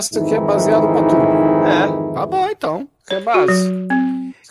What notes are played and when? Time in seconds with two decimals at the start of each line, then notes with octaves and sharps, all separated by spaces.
0.13 F2 G#2 D#3 E3 D#4 E4
3.11 C#5
3.34 F#4
3.48 F#3
3.90 C4